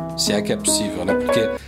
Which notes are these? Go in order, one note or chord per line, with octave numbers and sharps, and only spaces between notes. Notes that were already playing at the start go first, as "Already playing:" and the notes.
Already playing: E3
G#2
D#4
B3 B4
C#5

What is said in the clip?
Se é que é possível, né? Porque